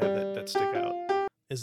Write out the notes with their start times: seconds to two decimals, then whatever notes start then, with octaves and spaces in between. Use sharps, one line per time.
0.02 G3
0.55 G4
0.75 F4
1.09 G4